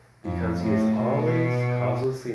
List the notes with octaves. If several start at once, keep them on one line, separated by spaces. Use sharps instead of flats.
F2
A2
B2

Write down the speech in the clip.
because he is always causelessly